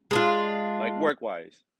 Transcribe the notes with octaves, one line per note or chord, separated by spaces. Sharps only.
G#3 D4 F4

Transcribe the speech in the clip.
like work wise